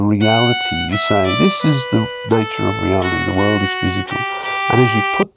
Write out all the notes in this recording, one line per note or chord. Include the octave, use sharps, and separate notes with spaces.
F#5
E5
D5
B4
A4
F#4
F#4
G4
G4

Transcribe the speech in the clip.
reality. You say this is the nature of reality. The world is physical, and as you put